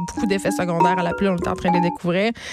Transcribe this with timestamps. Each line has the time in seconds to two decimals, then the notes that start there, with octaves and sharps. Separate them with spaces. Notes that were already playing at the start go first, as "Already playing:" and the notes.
Already playing: A#5
0.17 D4
0.48 D4
0.80 F#4 A#5
1.11 B4
1.42 F#4
1.68 G#5
1.74 D4 A5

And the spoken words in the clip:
beaucoup d'effets secondaires à la pilule. On est en train de les découvrir